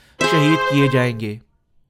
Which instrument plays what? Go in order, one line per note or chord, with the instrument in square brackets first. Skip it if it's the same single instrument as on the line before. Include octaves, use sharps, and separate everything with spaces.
[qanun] G#4 E5 [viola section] C5